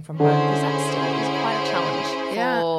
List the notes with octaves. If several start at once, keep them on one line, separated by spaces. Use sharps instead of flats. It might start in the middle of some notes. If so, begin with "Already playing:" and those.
D3 C#4 E4 G#4 C5